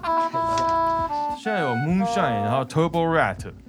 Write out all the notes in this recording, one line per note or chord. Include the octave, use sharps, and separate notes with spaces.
E4
E4
D4
F#5
A#3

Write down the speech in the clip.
看一下。现在有 Moonshine，然后 Turbo Rat、